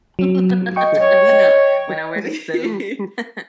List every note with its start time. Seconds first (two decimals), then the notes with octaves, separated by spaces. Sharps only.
0.19 F#3
0.76 D#5 G5 C#6
1.01 C#5